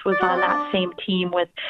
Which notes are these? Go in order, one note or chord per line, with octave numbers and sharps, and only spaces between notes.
D5
F#4
C4
D5
D4